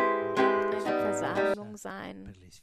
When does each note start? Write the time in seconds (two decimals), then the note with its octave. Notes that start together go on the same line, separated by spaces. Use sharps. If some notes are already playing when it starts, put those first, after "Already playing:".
Already playing: G#3 C4 E4 G4 B4
0.37 G#3 C4 E4 G4 B4
0.85 G3 B3 D#4
1.35 G3 B3 D#4